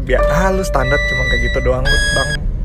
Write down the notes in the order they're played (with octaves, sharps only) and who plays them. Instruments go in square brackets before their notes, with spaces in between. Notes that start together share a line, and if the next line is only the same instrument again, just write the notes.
[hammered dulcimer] D5
[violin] B6
G#6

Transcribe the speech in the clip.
biar ah lu standar cuma kayak gitu doang. Bang